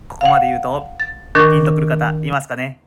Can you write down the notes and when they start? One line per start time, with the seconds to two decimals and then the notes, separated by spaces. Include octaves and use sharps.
0.21 F5 F#5
1.00 A6
1.35 D#3 D4 A#4 C#6 G6 A6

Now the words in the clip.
ここまで言うとピンとくる方いますかね？